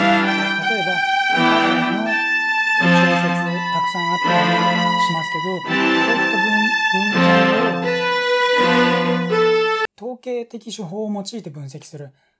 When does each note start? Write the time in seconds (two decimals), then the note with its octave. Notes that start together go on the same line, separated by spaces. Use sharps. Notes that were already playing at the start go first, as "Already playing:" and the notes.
Already playing: E3 G3 D4 F5
0.27 G5
0.63 G5
1.34 E3 B3 D4
2.07 A5
2.80 F3 C4
3.51 B5
4.25 F3 A3 D4
5.68 E3 G3 C4 A5
7.13 D3 F3 C4
7.85 B4
8.57 F3 B3 D4
9.30 A4